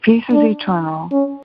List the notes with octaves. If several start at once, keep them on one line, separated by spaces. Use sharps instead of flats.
D4
C#4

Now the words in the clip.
peace is eternal,